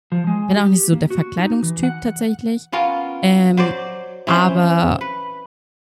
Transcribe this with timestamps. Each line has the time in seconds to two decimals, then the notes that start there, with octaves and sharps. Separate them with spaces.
0.12 F3
0.27 G#3
0.56 G4
0.92 A#3
1.10 F#4
1.39 D#4
1.63 E3
1.83 F#5
2.72 B3 C#4 F4 A#4
3.57 F#3 C5 D5
4.27 E3 C4 C#4 C5
5.01 B4